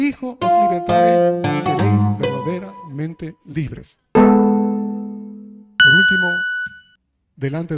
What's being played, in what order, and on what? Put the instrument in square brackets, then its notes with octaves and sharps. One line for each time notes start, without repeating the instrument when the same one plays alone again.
[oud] F4
F3
D3
F#4
G#2
B4
[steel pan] G#3 B3 A4
[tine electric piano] F#6